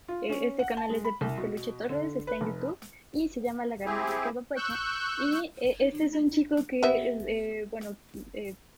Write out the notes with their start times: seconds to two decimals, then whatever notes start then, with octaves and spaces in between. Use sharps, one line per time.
0.08 F4
0.30 C#4
0.59 F#5
0.77 A5
0.90 G#3
1.05 B5
1.21 C2
1.38 B2
1.89 D3
2.27 B4
2.41 F1
3.85 C4 E4 G4 G#4
4.57 C#6 E6 F#6 G6
6.83 B3 G4 E5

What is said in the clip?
este canal es de Peluche Torres, está en YouTube y se llama La Garnacha que papacha. Y eh, este es un chico que, eh, bueno, eh,